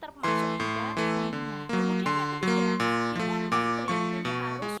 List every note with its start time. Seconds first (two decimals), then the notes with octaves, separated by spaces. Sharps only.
0.23 E3 A3 C6
0.60 A2
0.97 E3 A3
1.33 D3
1.69 F#3 A#3
2.06 D3 C6
2.43 F#3 A#3
2.80 A#2
3.15 F3 A3
3.52 A#2 D6
3.88 F3 A3 C#6
4.25 B2
4.62 G#3